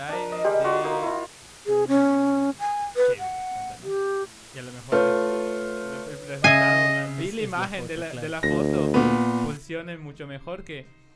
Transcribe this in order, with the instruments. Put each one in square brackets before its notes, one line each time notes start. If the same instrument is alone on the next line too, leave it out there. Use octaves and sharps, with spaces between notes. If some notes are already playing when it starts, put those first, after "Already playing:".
[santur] D4 A#4
D#5
G3 G#3 G4
F4 F#4 D5
A#3 D#4
E4 F4
[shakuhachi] G#4
C#4
G#5
B4
F#5
G4
[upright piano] A3 F4 [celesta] B4 C#5
[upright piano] C#3 E5 C7 [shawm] D#5 [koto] G#5
[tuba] D2 [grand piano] A#6
[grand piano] A#2 B3